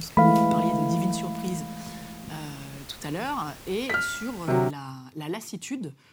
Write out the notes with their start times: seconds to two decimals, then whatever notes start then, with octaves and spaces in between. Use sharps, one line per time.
0.17 E3 G#3 A3 F5 B5
3.90 F6 B6
4.48 C3 F#3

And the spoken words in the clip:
ce que vous parliez de divine surprise tout à l'heure, et sur la, la lassitude